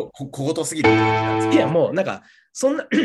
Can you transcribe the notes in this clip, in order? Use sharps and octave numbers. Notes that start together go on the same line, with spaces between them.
A2 A4 C#7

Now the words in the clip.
小言すぎるって感じなんですか？いや、もうなんか、そんな、